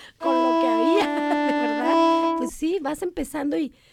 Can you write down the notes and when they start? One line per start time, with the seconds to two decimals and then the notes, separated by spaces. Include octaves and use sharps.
0.22 E4
1.03 D4
1.83 E4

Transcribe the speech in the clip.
con lo que había, de verdad. Pues sí, vas empezando y,